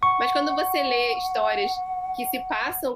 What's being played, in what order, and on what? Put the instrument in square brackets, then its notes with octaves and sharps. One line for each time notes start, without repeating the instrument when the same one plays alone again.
[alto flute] F#5 [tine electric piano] C#6